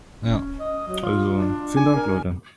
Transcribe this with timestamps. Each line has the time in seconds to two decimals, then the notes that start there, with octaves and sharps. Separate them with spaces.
0.19 C#4
0.60 D#5
0.87 F#3
1.03 F4
1.34 D4
1.76 G#5
1.95 A#4